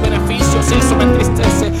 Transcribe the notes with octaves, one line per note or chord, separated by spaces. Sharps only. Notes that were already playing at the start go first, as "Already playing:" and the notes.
Already playing: D4
C2
C#3 C#4
C#3
B3
C4
F#2
B3
F#2
F#3 C#4